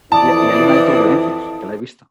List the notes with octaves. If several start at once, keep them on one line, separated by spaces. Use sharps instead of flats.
F2 E3 E4 D5 A5 D#6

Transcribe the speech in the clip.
Y, hay una de turbulencias, que la he visto.